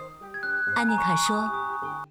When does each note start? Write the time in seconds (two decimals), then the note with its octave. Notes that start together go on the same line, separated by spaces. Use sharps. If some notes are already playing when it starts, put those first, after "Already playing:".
Already playing: D#6
0.34 G#6
0.43 F#6
0.80 G#5
0.89 A#5
0.98 C#6
1.26 D#6
1.54 D#6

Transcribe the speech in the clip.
安妮卡说